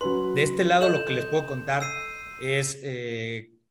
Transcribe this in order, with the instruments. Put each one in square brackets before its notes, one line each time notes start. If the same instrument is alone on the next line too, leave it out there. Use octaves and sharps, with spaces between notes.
[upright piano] F#3 C#4 B4 [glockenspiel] C6
[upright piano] A4 D#5 [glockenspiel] G6 E7 F#7
[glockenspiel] E6 C7 D#7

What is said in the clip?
de este lado lo que les puedo contar es, eh,